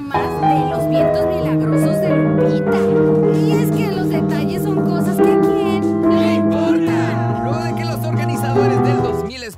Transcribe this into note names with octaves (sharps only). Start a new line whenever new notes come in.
E2 G#5
D#3
G5
E2
E5
D#3
E5
E2 D#5
E2
D#3
D#3
C#5
G2 D#5
D#3
C#5
G2
B4
G2
G2 A#4
D#3
A#4
G2
G#4
D#3
G2 G#4
G2
D#3
G2
G2
D#3
G2
G2
E3 G4
E3
G#2
E3
G#2 E4
G#2
E3
E3
A#2
A#2
A#2
A#2
A#2
A#2
A#2
A#2
B2 G4
B2
E2